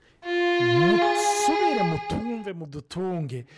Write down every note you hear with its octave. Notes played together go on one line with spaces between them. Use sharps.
F4
G#4